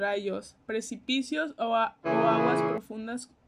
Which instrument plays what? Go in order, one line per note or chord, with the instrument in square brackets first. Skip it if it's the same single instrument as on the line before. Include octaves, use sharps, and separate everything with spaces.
[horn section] A#2 C#3 E3 E4 G#4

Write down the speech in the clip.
rayos, precipicios o, a- o aguas profundas